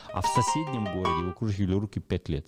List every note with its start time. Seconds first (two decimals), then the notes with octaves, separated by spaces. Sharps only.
0.09 D#5
0.24 G4 A#5
0.35 B5
0.47 C5 A#5 C6
0.67 G4
0.86 D#5
1.05 G4 B5 C#6